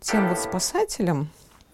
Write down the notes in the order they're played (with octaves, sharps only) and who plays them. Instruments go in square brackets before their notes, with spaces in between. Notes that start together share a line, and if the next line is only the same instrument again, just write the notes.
[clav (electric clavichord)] A2 A#3 B3 D4 G4 A4